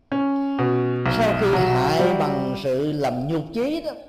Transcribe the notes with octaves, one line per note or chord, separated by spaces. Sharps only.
C#4
B2
B1
F#3
G3